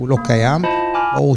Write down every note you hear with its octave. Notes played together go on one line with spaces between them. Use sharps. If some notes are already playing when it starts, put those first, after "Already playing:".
A#3
E4 F4 C5 D#5 A5 B5
G#5 B5 D6 F6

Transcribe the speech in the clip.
הוא לא קיים. ברור